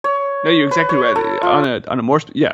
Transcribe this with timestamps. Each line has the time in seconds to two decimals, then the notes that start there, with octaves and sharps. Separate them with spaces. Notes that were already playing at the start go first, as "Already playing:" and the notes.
0.04 C#5
0.71 B4
0.89 C#5
1.16 A4
1.43 F4